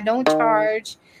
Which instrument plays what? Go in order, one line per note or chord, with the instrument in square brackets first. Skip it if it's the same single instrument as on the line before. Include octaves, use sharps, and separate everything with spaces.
[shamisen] D#3